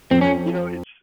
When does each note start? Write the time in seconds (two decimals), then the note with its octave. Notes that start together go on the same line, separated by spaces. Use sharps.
0.11 F2 C4
0.21 C#4